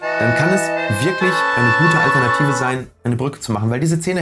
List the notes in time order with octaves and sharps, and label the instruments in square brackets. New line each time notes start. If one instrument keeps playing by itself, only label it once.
[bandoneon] E3 A5 [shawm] F#4 [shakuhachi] D#5
[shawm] C5
[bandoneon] C#4 A4 B4 [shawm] A5 [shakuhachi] C#6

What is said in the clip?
dann kann es wirklich eine gute Alternative sein, eine Brücke zu machen, weil diese Zähne